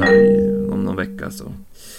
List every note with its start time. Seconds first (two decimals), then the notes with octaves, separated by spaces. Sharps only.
0.02 G3 A#4